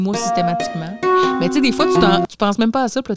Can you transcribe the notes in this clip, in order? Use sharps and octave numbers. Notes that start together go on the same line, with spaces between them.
A#3
D#5
F#4
C4
F#4
F3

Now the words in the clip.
mois systématiquement. Mais tu sais, des fois, tu, t'en- tu penses même pas à ça, puis là,